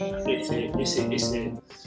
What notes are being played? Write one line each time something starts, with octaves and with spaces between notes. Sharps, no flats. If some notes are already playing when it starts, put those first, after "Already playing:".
G3
D#4
D#3
F3
A#2
A#2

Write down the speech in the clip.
ese, ese,